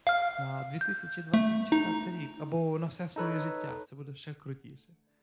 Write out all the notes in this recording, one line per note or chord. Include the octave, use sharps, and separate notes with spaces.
F5 F6
G6
A3
D#4
D#4 A4 B4 C#5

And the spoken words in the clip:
на 2024 рік або на все своє життя. Це буде ще крутіше.